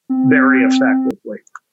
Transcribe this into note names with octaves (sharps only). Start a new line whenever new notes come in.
C4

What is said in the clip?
very effectively.